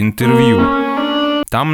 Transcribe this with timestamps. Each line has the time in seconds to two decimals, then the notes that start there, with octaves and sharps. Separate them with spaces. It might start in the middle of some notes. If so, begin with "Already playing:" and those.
0.21 A#3
0.59 C#4
0.97 D4